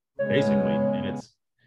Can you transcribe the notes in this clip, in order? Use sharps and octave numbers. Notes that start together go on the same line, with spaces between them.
C#3 G#3 B3 C#5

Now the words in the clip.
basically, mm. and it's